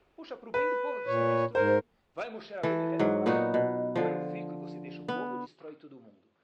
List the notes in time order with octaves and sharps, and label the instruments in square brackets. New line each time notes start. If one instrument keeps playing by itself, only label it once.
[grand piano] B4
[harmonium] A#2 C#5
[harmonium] G#2 A#4 [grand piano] C5
[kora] E3 A4
G#2 F#3
A#2 B3 D#4 F#4
B2
D3 F3
B3